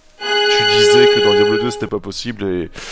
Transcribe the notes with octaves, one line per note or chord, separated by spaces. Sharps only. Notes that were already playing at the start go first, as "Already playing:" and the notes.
G#4 F#6